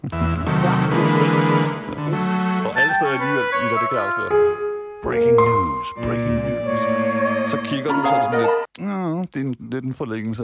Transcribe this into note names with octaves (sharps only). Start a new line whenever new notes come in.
E2 E5
C3 D#3 F#3 A3
D3 E3 G#3 A#3 B4
D3
F#3 A3
A5
G5
C#4
B4
C#5
E5
F4
G#4
A#3
C6
A#2 D5
A2 A#3 C#5
D#5
C#4 F4 A#5 B5
G#4 C#5 F5 G#5
A#4 D5 D#5 F#5
A5 B5